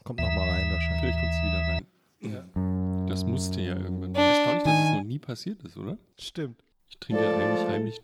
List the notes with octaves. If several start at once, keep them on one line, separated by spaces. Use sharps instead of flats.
D#2 E3 E5
F#2
D4
D#3 G#5
F3 G#3 A3 A4 D5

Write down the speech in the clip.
kommt noch mal rein wahrscheinlich. Vielleicht kommt sie wieder rein. Ja. Das musste ja irgendwann. Erstaunlich, dass es noch nie passiert ist, oder? Stimmt. Ich trinke eigentlich heimlich